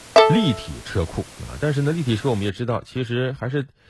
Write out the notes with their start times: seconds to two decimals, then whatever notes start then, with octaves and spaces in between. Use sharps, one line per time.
0.16 A4 E5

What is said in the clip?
立体车库啊。但是呢，立体车我们也知道，其实还是